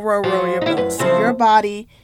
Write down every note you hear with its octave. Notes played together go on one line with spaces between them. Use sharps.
F3 F#4 G#4
D#4 E4
F#2 B4
C#3 F3 C4 E4 A4 C5